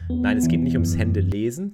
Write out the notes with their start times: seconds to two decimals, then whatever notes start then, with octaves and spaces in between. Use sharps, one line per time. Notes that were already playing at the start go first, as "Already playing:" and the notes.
Already playing: E2
0.10 B3
0.43 E3
0.75 F#2